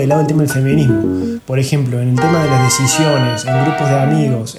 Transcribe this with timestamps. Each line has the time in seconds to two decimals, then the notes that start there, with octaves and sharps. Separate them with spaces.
0.11 G#5
0.26 D3
0.50 F#6
0.71 D2
0.88 E4
1.04 F#2
1.21 A#3
2.18 G1 G4 A#4 G5 C6
2.93 D#4 F#6
3.47 D#3 G4 A#4 E5 F#5
3.99 A3